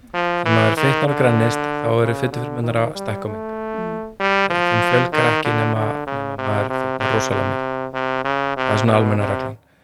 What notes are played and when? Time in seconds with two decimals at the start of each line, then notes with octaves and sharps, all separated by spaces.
0.14 F3
0.45 E3
0.77 D#3
1.07 D3
2.02 C#3
2.32 D3
2.63 D#3
2.95 G3
3.27 A3
4.20 G3
4.50 F3
5.13 D#3
5.45 D3
5.75 D3
6.07 C#3
6.38 C3
6.69 C3
7.00 C3
7.31 C3
7.93 C3
8.24 C#3
8.57 C3
8.87 B2
9.19 C3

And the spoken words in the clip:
Þegar maður fitnar og grennist þá eru fytufrumunar að stækka og minga Mm. Þe- þeim fjölgar ekki nema, nema maður fitnar rosalega mikið. Það er svona almenna reglan.